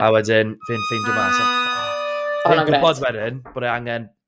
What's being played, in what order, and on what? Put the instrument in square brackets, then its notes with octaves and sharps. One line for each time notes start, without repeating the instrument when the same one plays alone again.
[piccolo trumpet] D#6
[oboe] B3
D5